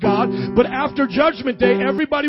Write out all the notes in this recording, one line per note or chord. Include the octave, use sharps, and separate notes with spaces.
B2 G3
G3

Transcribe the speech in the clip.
God? But after judgment day, everybody